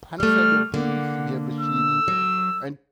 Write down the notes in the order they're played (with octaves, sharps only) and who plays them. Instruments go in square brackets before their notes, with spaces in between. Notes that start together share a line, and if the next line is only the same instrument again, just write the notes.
[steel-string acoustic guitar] G3 A3 [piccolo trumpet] F6
[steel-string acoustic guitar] D3 A#3 [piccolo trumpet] F#5
[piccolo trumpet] E6
[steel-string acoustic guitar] F#3